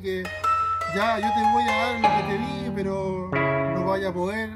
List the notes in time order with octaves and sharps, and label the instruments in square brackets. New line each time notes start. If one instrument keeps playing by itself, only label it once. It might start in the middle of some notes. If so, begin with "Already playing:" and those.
[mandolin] D#5
E6
E5
D#5
G#5
G#5
C5
[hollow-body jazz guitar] D#2 G3 D5 G#5
[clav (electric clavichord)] C#3 E4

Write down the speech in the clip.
que ya yo te voy a dar lo que te di, pero no vaya a poder